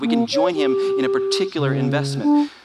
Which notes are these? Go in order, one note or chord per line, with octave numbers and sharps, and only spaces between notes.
A#3
C#5
G4
C#3
D4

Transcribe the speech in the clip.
We can join Him in a particular investment.